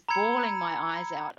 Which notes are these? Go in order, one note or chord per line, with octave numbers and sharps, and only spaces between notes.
A#5 B5 E6 G#6 C#7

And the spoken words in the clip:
bawling my eyes out